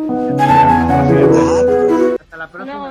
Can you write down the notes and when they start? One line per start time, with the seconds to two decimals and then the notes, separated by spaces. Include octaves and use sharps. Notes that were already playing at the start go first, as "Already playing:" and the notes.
Already playing: D#4
0.09 B3
0.29 C#3
0.39 G#5
0.48 E2 A5
0.68 E2 G#5
0.89 C#3 F#5
1.08 E3 G#4
1.22 F#4
1.29 E2 E4
1.48 B4
1.68 B3 G#4
1.88 E4 B4
1.99 F#4